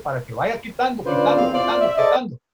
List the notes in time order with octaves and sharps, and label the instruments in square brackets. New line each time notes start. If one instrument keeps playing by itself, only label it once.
[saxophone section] D3 C#4 F4 B4 C5 D5
E2 C4 F5
F4 C5 D5
E5
G#4 A4 C5 D5 D#5